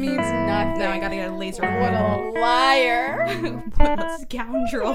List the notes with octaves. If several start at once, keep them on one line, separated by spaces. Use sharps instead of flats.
D4
G2 E3 B3 E4
G2 F#3 A3 F#4
E4
B2 A3
D4
E4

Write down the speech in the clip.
Means nothing. Now I gotta get a laser What a liar. what a scoundrel.